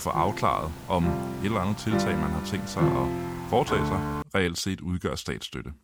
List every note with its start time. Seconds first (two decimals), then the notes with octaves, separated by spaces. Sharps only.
0.13 C2 C3 F3
1.02 F2 C3 G3 F4
1.90 G2 G3 F4
2.79 F2 C3 F3
3.67 D2 D3 A3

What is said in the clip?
få afklaret, om et eller andet tiltag, man har tænkt sig at foretage sig, reelt set udgør statsstøtte.